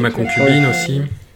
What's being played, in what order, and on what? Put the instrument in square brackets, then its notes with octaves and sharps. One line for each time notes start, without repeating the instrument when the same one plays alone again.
[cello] F5 F#5